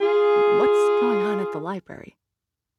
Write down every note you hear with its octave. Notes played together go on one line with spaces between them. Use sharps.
F4 G#4